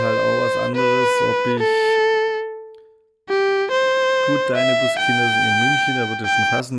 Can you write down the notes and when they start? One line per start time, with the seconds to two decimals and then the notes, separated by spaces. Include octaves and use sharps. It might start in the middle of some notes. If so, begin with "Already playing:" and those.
Already playing: C5
0.75 B4
1.59 A4
3.29 G4
3.71 C5
4.56 E5
4.98 G5
6.25 G5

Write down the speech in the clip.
halt auch was anderes, ob ich. Gut, deine Buskinder sind in München, da wird es schon fassen